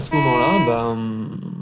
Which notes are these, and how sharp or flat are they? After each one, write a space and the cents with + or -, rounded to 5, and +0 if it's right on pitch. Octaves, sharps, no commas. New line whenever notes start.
E4 -30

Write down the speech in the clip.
ce moment-là, ben,